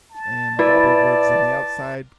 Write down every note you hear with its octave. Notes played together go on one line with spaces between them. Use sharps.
A5
E4 B4 D5